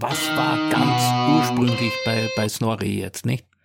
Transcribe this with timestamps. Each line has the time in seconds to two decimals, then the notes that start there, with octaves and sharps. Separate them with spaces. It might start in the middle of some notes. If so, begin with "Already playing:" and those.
0.12 D#3
0.76 B2 F#4
1.68 C5